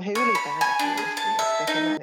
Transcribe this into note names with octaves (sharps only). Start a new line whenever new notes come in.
C#5
B5
G#5
D4
G#4
A5
E5
D#4